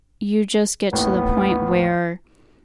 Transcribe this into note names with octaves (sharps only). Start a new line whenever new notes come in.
A1 D#2 A2 B3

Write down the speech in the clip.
you just get to the point where